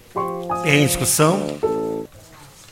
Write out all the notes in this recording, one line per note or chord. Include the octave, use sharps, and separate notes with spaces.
F3 G4 C6 C#6
G#5 D#6
D2
A1 A4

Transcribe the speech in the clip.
Em discussão?